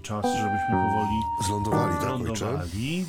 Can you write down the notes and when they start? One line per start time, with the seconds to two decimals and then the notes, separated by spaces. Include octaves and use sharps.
0.24 B3 G5
0.73 F#2 A#5
1.72 G2 D#3 D4 F#4